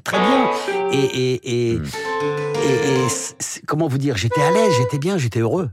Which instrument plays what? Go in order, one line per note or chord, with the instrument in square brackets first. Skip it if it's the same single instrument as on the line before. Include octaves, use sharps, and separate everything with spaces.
[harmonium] B3 A4 [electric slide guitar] C#5 D#5 G#5
[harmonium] F#3 [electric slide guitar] G4
[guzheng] A4
C4
D3
B4
A#3
D5
F#3
C4
[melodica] B4